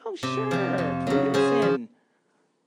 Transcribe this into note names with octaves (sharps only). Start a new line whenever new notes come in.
C3
F3 C4
F2
C#3 F#3
C#3 G#4 C5
F3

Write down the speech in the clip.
oh, sure, pollute it with sin.